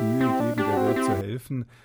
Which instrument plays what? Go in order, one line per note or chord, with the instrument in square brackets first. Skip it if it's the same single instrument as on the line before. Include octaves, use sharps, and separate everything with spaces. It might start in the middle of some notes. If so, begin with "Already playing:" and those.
Already playing: [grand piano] E4 G4
[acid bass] C4
D4
[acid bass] D4 [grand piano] G4
[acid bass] C4 [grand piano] F#4
[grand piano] E4 G4
[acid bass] C4